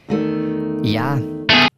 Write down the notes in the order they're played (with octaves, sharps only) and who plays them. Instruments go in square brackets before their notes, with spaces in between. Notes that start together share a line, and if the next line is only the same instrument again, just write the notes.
[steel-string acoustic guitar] E2 D#3 A3
[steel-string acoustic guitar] D3 B3 [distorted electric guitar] A3 G#4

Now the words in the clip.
ja,